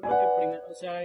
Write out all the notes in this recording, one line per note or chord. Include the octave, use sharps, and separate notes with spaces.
B4 D5 F#5 G#5